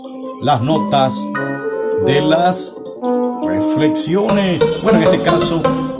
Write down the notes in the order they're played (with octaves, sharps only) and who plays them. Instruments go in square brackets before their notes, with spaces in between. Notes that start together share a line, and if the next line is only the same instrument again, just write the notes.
[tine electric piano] G#3 B5
[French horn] C#3 [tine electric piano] D#6 F#6 A#6
[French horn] A4
F#3
[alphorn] B3
D#4
[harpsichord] G3
A#4
A3
F#3
F4
E5
C4